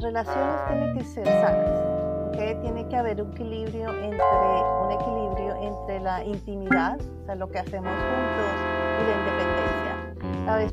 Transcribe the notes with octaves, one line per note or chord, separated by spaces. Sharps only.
C#3 F#4 D5
B2 A#3 D5 D#5
D3 F3 G3 D#5 F#5
A4 C#5 F5 F#5 G#5 C6
C4 F6 G#6 C7
C3 F3 A3 D#4 E4 G#4
F#2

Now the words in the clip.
relaciones tienen que ser sanas, tiene que haber un equilibrio entre un equilibrio entre la intimidad, o sea, lo que hacemos juntos y la independencia. La vez